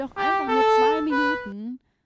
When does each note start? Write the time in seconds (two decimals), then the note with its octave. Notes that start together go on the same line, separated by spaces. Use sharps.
0.17 G4
0.48 A4
1.11 B4